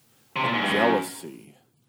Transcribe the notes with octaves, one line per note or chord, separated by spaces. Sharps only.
C3
A#2
G#2
G2
F#2